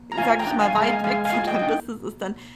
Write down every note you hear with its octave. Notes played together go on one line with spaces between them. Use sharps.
A#5
F4 F5 G#5
G5 A#5
D4
F5 G#5
G#3 A#5
F5 G#5
G#3 F5 G#5
F5 G#5
F4
D#5 G5
D4 G5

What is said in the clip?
sage ich mal, weit weg von deinem Business ist, dann